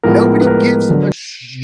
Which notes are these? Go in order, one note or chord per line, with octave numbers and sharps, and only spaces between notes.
A2 F3 G#3 B3 A#4
B4
A#4
D3 F#3